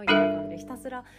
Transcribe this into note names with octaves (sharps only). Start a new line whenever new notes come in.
G3 D4 F4 A4 A#4 E5